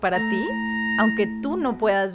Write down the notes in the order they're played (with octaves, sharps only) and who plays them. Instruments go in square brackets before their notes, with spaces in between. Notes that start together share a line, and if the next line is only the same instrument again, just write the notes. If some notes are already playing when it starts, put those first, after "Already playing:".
[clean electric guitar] A3 [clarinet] A#5
[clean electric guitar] A2
B2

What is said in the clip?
para ti, aunque tú no puedas